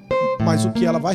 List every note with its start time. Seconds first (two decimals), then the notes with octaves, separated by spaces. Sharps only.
0.11 C5
0.40 A2
0.75 A#3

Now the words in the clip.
mas o que ela vai